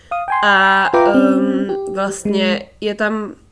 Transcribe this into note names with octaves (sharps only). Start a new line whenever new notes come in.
F5 D#6
G5 G#5 C6
F4 B4 E5 G5 A#5 D6
C4 C#4
G4
G#3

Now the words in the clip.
A um, vlastně je tam